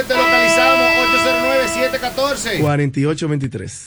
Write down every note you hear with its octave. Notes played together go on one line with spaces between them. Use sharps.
E4 E5